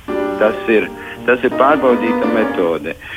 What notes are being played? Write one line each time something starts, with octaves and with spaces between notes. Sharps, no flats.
G3 D4
G3
A#3
A#2
A#3 D#4
D4
A#3 B3
B3
A#3 D4
C#4